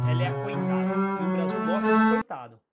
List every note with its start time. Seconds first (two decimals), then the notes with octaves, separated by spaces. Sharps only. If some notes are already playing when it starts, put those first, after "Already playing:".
Already playing: B2
0.23 C#3
0.55 F#3
0.86 G3
1.18 F#3
1.50 A3
1.82 A3